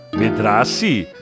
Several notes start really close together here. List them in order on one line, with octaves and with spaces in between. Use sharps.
D#4 A3 G4 E3 F4